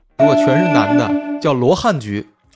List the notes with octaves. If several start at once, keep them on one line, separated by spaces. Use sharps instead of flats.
D4 E5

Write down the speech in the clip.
如果全是男的，叫罗汉局，